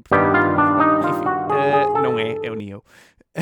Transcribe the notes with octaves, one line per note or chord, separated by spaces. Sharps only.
G2 D#3 G3 B3 G4
F4
D4
D#4
F4
F#4
G#4
G#4
A4